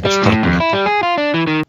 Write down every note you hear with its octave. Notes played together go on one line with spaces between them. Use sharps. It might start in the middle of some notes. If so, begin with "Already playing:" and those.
G3
A2
F2
E4
G3
G#4
F4
D4
E3
D#3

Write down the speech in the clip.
odstartujete.